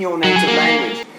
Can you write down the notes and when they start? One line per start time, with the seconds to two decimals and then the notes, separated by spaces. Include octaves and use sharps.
0.24 F#3
0.36 G#4
0.48 A#3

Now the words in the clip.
your native language.